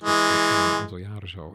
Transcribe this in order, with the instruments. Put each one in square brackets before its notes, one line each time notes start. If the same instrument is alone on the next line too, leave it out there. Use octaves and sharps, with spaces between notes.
[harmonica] E3 G#3